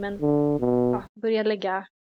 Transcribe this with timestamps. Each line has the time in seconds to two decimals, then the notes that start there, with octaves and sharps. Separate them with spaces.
0.21 D3
0.59 B2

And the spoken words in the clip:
Men ja, börja lägga